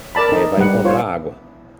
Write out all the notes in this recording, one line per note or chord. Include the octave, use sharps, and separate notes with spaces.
A#4 D5 A5 B5
D#4
G3 B4 F#5
F4 C5 C#5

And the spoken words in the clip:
é, vai encontrar água.